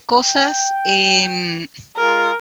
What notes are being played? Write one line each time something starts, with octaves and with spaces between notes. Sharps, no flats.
G5
G#3 F4 G#4 A#4